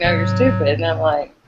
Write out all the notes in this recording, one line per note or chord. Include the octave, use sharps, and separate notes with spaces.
G#2 C3 F#3